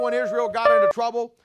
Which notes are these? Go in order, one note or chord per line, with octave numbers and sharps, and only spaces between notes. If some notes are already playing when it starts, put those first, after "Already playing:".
Already playing: D#5
D5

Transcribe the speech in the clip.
when Israel got into trouble?